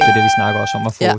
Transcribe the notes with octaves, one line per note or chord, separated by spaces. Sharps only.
G5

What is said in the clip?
Ja, det er det, vi snakker også om at få, ja.